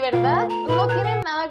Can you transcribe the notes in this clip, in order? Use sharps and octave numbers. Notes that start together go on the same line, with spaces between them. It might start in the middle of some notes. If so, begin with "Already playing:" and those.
B2 F4 F5 D7
A3
A#5
A#2 B4 B5
A#5 F#6 G#6
F#5 G#5 E6 C#7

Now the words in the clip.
verdad no tienen nada